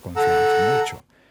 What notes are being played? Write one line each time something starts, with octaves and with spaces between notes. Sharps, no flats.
A4 F#5 A#5 E6